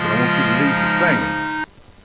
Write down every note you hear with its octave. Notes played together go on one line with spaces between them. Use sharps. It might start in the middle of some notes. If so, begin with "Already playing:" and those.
Already playing: C#3 F3 G#3 F4
D#4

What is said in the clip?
and I want you to lead the singing.